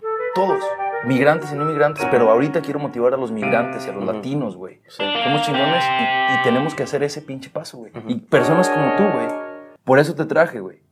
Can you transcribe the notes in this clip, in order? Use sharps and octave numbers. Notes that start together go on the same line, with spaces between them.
A4
B4
A#5
G4
D5
G5
A#4
A#4
A#4
F#4
E6
C#4 F#4 A#4 C#5 D#7
C3 F5 D7 D#7
D4
A#3
G4 C5
D4 F#4 G#4 A#4 C#5 D#5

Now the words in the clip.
Todos migrantes y no migrantes, pero ahorita quiero motivar a los migrantes y a los latinos, güey. Somos chingones y, y, tenemos que hacer ese pinche paso, güey. Y personas como tú, güey. Por eso te traje, güey.